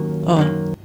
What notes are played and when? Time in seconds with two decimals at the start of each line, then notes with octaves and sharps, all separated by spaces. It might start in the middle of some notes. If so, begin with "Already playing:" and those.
Already playing: D#2 D#3 F#3 A#3 C#4
0.36 F#2 D#3 F#3 A#3